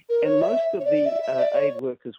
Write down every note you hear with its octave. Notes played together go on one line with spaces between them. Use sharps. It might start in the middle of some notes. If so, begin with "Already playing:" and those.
A#4
C#5
E5
C#5
D5
E5
E5
D5
C#5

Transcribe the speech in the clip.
And most of the uh, aid workers